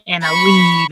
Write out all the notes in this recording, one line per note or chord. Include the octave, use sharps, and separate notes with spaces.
B5 C#6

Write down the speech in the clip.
and Aleve